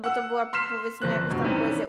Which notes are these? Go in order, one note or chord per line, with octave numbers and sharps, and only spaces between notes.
F#5 E6
C6 F6 B6 C7 E7
G1 F3 C4 F#6
E1 G2 B2
C3 D#3 E3 G3 C4 C#4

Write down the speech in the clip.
bo to była powiedzmy jakoś tam poezja